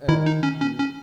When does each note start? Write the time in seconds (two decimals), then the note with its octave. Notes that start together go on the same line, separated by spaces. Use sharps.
0.08 D#3 E4
0.26 D#4
0.43 C#4
0.61 C#4
0.78 C#4